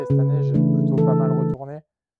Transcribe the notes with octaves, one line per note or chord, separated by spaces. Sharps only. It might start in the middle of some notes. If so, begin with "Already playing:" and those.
Already playing: B4
C#3
E3 A3 D4
E3 A4